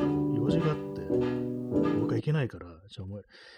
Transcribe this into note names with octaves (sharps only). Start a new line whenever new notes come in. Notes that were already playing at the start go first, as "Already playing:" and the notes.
Already playing: D2 D3 G3 D4
G2 G3 D4
B2 B3 D4
G2 E3 A3 D4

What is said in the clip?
用事があって、お墓行けないから、じゃあお前、